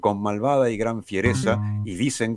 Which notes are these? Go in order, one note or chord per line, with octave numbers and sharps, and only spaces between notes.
G2
C3
G3
G#2